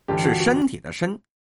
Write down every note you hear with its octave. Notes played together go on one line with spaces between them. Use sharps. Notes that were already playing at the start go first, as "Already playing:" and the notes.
A1 G2 D3 G4
F#4
F#4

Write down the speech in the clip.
是身体的“身”，